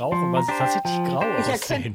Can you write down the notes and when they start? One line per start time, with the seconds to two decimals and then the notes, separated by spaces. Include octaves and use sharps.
0.12 F3 C6
0.36 A#5
0.48 D4 G4 C5
0.60 G5
0.85 F3 G5
1.21 D4 G4 C5